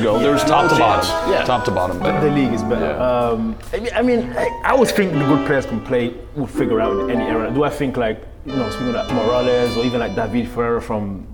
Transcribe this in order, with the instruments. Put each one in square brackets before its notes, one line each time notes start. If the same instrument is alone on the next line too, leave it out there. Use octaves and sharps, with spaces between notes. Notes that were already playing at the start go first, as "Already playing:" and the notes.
[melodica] E5
D#4
A#4
G#4
E4
B3
B4
[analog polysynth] D3 C#6 D6 [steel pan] G3 A4 [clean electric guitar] F#5
[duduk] A3 [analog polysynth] F4 F#4
[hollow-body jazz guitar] B2
A#5
B4 D5
[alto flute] C#4 [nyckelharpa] E4 G4
[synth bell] C4 D4 D#4 F4 F#4 B4
F#7
G4 C6 D6
C4 D5
E5 G5 A5 A6 D7
D#4
[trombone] G#3 [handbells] A4 C5 [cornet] D5
[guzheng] A2 A3 G#4 [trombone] B3 [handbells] D#4